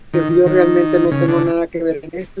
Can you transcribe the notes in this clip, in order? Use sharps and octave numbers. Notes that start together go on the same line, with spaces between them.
D#3
D#3
C#3
D3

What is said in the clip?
yo realmente no tengo nada que ver en esto.